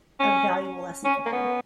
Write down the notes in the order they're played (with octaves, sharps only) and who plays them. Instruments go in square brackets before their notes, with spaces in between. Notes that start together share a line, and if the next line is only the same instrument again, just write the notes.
[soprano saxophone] C#4
C#4
A#3
B3